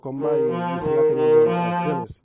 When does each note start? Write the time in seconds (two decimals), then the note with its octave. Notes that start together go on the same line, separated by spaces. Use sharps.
0.18 D#3
0.50 F3
0.83 D#3
1.16 D#3
1.48 F3